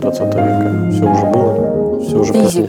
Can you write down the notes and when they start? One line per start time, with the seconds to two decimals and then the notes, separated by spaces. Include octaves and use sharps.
0.02 C4 D#5
0.19 G#2 D#5
0.38 G#2 F5
0.54 G#2
0.72 F3
0.89 G#2
1.06 G#2 G#5
1.14 G5
1.22 G#2 D#5
1.31 C#5
1.40 G#3 A#4
1.52 A#4
1.57 D#2
1.63 D#5
1.74 D#2 G#4
1.91 C4 G4
2.08 D#2 G#4
2.17 G4
2.25 A#4
2.34 C5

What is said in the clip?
20 века? Все уже было. Все уже после